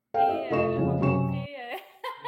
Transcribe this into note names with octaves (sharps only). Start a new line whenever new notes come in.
A4 F5 G5
G4 D#5 E5
F1 F4 A4 D#5 C#6 E7
F2 C#3
F#2 C3 C#4 C#6 E7